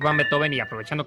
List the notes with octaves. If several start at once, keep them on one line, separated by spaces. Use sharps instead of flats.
A#6
A6
F7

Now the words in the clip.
van Beethoven y aprovechando